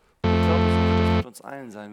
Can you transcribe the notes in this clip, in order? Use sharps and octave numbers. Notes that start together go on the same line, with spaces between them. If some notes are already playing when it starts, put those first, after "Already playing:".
F2 A3